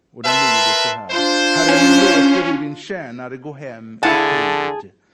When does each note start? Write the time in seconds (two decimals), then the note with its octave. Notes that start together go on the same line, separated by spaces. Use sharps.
0.24 A#4 B4 E5 A5 C6
1.11 D4 F4 C5
1.68 C#4
4.03 D3 E4 G#4 F5 F#5 A5